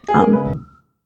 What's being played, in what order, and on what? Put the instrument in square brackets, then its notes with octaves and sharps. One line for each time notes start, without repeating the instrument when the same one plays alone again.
[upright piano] G#4
A#4
C#3 G#3 B4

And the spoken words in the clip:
Um,